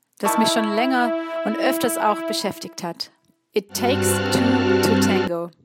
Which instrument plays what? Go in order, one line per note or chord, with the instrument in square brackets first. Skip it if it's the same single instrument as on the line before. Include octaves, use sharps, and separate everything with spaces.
[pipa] D#3 A5 C#6 [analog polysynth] E4
[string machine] G2 C4 F#4 A5 F6 F#6